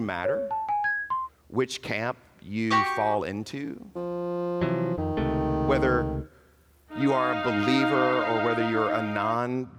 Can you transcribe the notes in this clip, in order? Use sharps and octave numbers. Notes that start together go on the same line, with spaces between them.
C#5
A5
G#5
G#6
C6
F#4 G4 C#6 D6
F3
C3 E3 F#3
F2 D#3
C#2 C3 A3
D#4 F5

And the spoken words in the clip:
matter which camp you fall into, whether you are a believer or whether you're a non